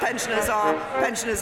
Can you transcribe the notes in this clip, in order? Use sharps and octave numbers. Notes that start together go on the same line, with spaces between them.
G#2 G#3
D#2 D#3
C3 C4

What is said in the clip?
pensioners are pensioners